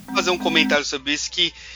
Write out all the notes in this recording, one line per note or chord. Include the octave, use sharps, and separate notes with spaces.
G#3 C4
G#3 C4
G#3 C4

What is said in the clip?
fazer um comentário sobre isso que